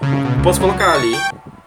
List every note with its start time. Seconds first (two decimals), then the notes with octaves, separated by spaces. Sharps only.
0.03 C#3
0.25 B2
0.38 C#2
0.60 F#3
0.80 A6
0.95 C#6
1.13 G5